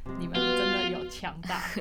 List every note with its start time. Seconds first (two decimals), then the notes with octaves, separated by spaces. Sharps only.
0.06 C3 G#3
0.35 G3 B3 F4 F#4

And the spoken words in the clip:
你们真的有强大，